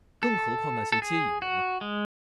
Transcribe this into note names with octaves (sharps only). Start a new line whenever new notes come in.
A4
A4
G#4
F#4
G#3